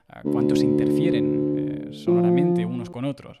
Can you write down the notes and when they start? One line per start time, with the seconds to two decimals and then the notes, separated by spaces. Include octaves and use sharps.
0.25 D2
2.08 F3